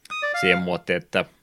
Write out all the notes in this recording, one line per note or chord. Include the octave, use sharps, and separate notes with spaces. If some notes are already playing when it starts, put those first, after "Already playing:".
D#6
D5
F5